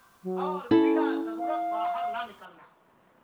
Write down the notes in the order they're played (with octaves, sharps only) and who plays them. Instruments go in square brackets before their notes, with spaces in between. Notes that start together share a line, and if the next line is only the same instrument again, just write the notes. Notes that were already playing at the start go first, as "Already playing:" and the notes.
[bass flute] F#3
[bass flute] C#4 [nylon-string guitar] E4 A4
[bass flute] F5